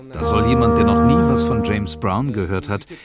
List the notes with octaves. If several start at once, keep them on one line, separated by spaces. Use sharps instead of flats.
D#2 A#3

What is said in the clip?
Da soll jemand, der noch nie was von James Brown gehört hat,